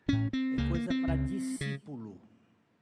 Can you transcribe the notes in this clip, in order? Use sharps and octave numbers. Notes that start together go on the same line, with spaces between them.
A1 A2 C#4
C4
C#2 C#3 A#3
A#3
C4
C#2 C#3
C#3